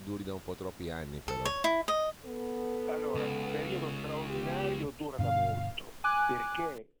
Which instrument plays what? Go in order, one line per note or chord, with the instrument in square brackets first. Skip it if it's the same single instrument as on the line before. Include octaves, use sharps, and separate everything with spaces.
[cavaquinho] A4
C#5
E4
D#5
[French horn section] B3 A4
[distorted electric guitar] C#2
[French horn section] B3 G4
[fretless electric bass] G2 B2 D3 [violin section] F5
[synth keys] G#5 D6 F#6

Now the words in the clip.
duri da un po' troppi anni, però. Allora, il periodo straordinario dura da molto perché